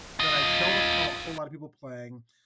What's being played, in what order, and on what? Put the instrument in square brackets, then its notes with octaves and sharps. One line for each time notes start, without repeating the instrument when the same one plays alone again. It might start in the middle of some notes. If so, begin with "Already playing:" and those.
[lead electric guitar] F4 D#5